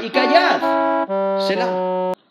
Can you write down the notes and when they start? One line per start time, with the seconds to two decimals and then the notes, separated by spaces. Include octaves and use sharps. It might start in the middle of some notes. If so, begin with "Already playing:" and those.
0.14 D4 F#4
0.61 C#4 E4
1.08 G3
1.55 F#3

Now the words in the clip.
y callad. Selah.